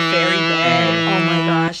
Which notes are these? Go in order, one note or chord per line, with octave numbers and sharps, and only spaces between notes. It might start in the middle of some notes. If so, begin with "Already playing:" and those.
Already playing: E3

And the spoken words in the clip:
fairy bed. Oh my gosh,